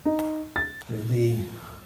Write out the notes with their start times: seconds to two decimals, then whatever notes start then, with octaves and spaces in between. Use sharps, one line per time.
0.05 D#4
0.56 A6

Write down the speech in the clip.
the,